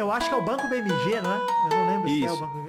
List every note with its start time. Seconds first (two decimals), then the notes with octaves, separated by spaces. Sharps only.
0.21 E4
0.58 G#5
0.89 B4
1.12 E5
1.24 B4
1.48 A#5
1.71 A4
2.22 A#4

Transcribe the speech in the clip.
Eu acho que é o Banco BMG, não é? Eu não lembro se é o Isso, Banco BMG.